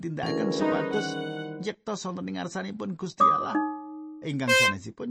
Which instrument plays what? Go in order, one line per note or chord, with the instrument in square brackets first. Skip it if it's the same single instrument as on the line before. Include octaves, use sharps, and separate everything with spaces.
[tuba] D2 [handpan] E3 [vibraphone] C#4 G#4 A#4
[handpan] G3 B4 C5 [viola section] D#4
[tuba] D#3 [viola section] F#5
[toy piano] C#5 D6 D#6
D#4
[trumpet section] C5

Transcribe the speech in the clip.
tindakaken supados yekta sonten ing ngarsanipun Gusti Allah. Ingkang sanesipun